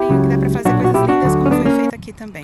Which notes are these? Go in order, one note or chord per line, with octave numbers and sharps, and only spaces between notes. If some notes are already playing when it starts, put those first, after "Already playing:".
Already playing: E4 G4
C#2 C#3 F#3
B1 A#2 F#3 D4 F#4
F#4
E4 G4
D4 F#4
D2 D3 F#3
C#4
B3 D4
A#3 C#4